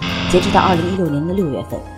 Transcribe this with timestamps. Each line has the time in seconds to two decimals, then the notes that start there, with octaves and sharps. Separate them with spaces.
0.02 F2 A2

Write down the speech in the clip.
截止到二零一六年的六月份，